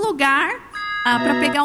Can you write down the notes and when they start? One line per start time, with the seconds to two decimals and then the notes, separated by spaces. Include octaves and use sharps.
0.74 D#6 G#6 C7
1.12 B2 E5 A#5